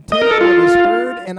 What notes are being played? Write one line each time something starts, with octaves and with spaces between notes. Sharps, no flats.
D#5
A#4
A4
F4